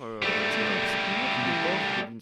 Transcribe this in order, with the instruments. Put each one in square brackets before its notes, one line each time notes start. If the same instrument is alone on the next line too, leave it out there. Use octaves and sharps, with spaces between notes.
[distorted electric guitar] G3 A3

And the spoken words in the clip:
euh, continent obscur qui nous porte d'une